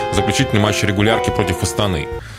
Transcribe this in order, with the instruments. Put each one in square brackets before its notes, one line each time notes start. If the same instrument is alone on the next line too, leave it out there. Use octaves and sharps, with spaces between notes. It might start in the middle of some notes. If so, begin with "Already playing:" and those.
Already playing: [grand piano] F4 G4 G#4 G#5 [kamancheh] C5
[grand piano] G4 G5
E5
F4 F5
G5
[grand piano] F#4 F#5 [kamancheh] B4
[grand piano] F4 F5
[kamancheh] A#4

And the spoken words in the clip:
Заключительный матч регулярки против Астаны.